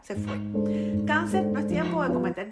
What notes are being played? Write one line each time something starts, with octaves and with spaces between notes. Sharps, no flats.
G#2
G#3 D4 A4 C5
G#2
G#3 D4 A4 C5
F3
B3 F4 B4